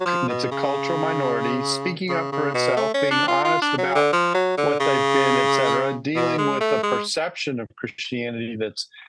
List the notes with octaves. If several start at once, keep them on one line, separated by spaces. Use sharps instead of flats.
F#3
F3
B2
C#3
C#3
C#3
B2
A3
C#4
D4
F4
F4
D4
F#3
D3
F3
F#3
D3
C#3
B2
G#3
A3
G#3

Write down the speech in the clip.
that's a cultural minority speaking up for itself, being honest about what they've been, et cetera, dealing with the perception of Christianity that's